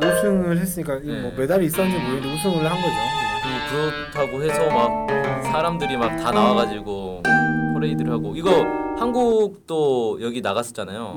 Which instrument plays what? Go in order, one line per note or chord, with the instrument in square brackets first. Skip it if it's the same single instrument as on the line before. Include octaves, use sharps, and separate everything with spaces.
[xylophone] A#4 C5 D#5 C6 G6
[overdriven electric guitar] A#2
G#4
[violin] A5
[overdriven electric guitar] D3
[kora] C#5
D3
A3
C#3
C3
A#3
G5
E3
G#3
G4
[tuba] D#3 [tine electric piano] A#3 B3 G4 [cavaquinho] G5
[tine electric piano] D4 D#4 F#4 [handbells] G4 A#4